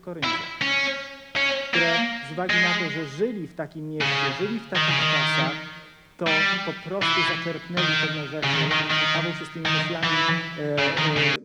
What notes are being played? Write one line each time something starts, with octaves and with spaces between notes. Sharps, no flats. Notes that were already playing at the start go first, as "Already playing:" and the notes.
E4
C#4
C#4
A#3
G#3
C#3
D#3
C#3
D#3
G3
E3
D#3
C#3
D#3
D#3
D#3
D#3
E3
C#3
D#3
C#3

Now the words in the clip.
Koryncie które z uwagi na to, że żyli w takim mieście, żyli w takich czasach, to po prostu zaczerpnęli pewne rzeczy i Paweł się z tymi myślami e, e,